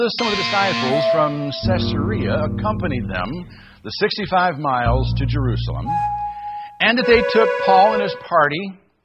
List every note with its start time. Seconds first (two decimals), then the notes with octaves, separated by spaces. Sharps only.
0.20 A#3 C6
0.91 E5
1.63 D1 G1 G2 A#2
4.86 A#1
5.87 G#5
7.01 B4 C#5